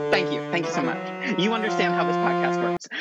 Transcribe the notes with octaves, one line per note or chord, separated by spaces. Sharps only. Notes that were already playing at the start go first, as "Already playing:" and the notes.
Already playing: D3
E3
F3
E3
F#3
F3